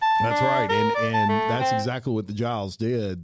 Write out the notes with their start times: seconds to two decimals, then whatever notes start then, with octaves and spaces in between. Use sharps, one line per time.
0.02 A5
0.30 D4
0.69 A#4
0.95 D5
1.14 A5
1.29 A3
1.60 C4